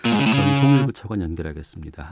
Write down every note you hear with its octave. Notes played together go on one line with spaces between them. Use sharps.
A#2
G#2
C#3
A2
C#3